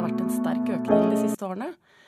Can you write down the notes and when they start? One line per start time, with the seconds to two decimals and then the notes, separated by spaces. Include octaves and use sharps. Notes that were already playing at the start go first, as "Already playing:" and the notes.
Already playing: B2 A3
0.88 A3 C#4 G#4 D#5